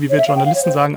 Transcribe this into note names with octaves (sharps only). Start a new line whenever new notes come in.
C#5
E5
F5
G5
F5
C#5
C5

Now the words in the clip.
wie wir Journalisten sagen,